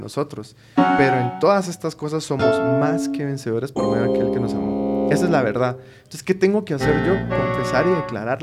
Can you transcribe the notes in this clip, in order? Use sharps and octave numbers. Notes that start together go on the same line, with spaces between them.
F#3 C#4 F#5
C#4 A4 E5 F5
C#2 G4 C5
A#1 C3 A3
F#3 D4 C#5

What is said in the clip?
nosotros? Pero en todas estas cosas somos más que vencedores por medio de aquel que nos amó. Esa es la verdad. Entonces, ¿qué tengo que hacer yo? Confesar y declarar